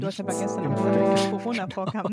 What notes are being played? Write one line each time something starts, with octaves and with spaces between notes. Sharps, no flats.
A2 E3 G3 B3
A2 E3 G3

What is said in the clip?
Du hast aber gestern noch gesagt, wie viel Corona genau. vorkam.